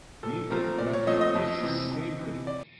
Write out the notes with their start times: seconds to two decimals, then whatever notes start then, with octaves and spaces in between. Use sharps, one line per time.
0.23 A#2 A4
0.50 F3 A3 C4 A#4
0.78 A#2 D5
0.93 C#5
1.07 F3 A3 C4 D#5
1.21 D#5
1.35 F2
1.63 C3 E3
1.91 F2
2.19 C3 E3
2.47 D5